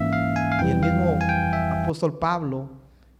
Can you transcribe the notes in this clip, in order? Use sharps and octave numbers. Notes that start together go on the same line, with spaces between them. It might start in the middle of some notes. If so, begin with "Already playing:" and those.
Already playing: G#2 E3 A#3 C#4 E5 F5
F5
G#5
F5
F2 E3 G3 G5
F5
G#5
G5
E5